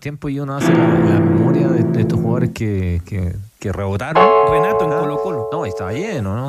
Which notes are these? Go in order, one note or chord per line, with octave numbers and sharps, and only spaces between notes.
F2 A2 C3 E3 F3
A4 C#5 E5 F#5 G#5 C6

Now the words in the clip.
tiempos y uno hace la, la memoria de, de estos jugadores que, que, que rebotaron. Renato en. Colo Colo. No, y estaba lleno, ¿no?